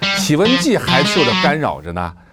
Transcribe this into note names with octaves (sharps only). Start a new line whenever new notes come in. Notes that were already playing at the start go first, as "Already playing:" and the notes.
G3
F3
F3
G#3
G3
F#3